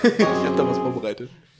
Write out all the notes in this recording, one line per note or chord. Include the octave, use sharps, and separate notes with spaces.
F#2 C4 G4 G#4 C#5 D#5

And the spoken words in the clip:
ich hab da was vorbereitet.